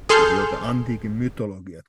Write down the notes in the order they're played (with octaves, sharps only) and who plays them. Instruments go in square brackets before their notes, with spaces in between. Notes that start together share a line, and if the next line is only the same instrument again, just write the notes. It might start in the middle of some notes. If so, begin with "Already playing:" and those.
[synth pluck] G#4 A4 C6 F6 G6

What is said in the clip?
siis joita antiikin mytologiat